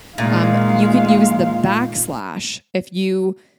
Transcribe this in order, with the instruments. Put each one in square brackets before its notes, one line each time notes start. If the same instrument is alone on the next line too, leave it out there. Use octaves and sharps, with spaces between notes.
[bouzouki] A#2 [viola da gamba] D#3 G#3 [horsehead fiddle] F5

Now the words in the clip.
Um, you can use the backslash if you,